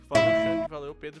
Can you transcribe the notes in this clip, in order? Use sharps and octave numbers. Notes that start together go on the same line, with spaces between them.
E4